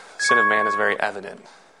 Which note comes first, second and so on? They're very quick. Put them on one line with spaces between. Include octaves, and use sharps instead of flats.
G#6 C#7 C#6